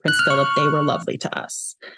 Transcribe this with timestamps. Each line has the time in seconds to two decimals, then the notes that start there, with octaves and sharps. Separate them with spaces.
0.08 F#6
0.19 F6
0.30 C#6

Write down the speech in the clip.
Prince Philip. They were lovely to us.